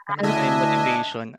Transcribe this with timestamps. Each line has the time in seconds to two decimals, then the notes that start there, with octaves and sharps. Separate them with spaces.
0.23 D2 D4 E4 D#5 E5 G#5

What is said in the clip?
Kung may motivation.